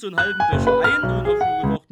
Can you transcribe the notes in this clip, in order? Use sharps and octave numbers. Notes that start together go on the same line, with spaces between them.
F#6
G#5
F#1
B4
F6
B1
G#4
F#5
C#2